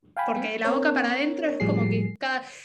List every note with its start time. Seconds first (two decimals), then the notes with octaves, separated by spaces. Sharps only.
0.17 F5 G5 G#5 B5
0.65 C4 A#4 C#5
1.60 A2 F3 G3 G#4 C7